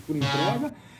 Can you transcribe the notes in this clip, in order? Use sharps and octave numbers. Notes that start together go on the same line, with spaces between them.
C#3